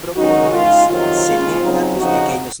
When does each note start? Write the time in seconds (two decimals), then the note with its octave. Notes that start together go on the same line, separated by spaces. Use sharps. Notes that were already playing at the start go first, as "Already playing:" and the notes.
0.15 F#2 D#3 G#3 C#4 D#4 F#4
0.52 C#3 G#3 D#4 F4
0.88 F2 C3 D#3 F#3 F4
1.24 D#2 C#3 G#3
1.61 C#3 F#3 C4 D#4
1.97 F2 C#3 F3 D#4 F#4